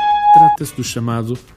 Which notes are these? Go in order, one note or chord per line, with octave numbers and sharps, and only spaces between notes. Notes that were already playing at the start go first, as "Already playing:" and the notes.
Already playing: G#5